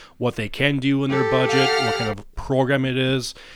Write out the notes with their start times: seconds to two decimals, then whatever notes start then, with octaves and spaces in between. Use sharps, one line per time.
1.09 G4 A4
1.48 F5 F#5 F6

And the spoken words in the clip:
what they can do in their budget what kind of program it is